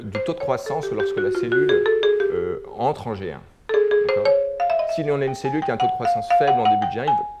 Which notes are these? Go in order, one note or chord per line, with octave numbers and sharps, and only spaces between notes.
C5
C#5
A4
G4
G4
F#4
F4
F#4
G#4
A4
G#4
G4
A4
G#4
G#4
C5
C#5
F5
E5
D#5
E5
G5
G#5
G5
F#5
F5
F5
F#5
F#5
G5
G#5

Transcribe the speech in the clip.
du taux de croissance lorsque la cellule euh, entre en G1. D'accord? Si on a une cellule qui a un taux de croissance faible en début de G1,